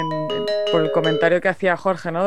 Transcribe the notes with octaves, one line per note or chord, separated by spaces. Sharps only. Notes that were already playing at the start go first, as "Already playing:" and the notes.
Already playing: B5
D#5
G#4
D#5
G#4
C#5
A4